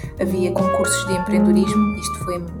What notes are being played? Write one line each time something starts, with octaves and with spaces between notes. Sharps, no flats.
G3
C#5
F6
A5
G#3
D6